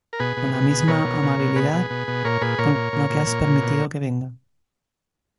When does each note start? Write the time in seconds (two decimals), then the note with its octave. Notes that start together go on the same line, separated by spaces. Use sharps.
0.13 A#4
0.19 B2 G#4 B4
0.37 B2
0.54 B2
0.71 B2
0.87 B2 A#4 C#5
1.05 B2
1.22 B2
1.39 B2
1.56 B2 G#4 B4
1.73 B2
1.90 B2
2.08 B2
2.25 A#2 A#4 C#5
2.41 A#2 G#4 B4
2.58 A#2 A#4 C#5
2.75 A#2
2.93 A#2
3.10 A#2
3.27 A#2
3.44 A#2
3.61 B2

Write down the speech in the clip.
con la misma amabilidad con lo que has permitido que venga.